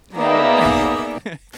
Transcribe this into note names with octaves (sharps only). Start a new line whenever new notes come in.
A#3 B3 D#4 G#4 D5 E5